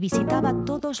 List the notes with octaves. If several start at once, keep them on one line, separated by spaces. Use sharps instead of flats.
A#1 A#3 C#4
A#2 D#4 F#4
A#1 F4 G#4
F3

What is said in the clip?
visitaba todos